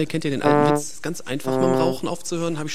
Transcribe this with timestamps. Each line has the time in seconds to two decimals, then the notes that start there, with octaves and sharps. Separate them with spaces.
0.45 D3
1.46 C3